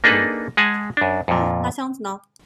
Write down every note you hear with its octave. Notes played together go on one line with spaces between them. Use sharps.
A#3 D4 D#4 G#4 A4 B4
G#3 G#4 F#5 G#5 A5
F#2 D4
F2 A#2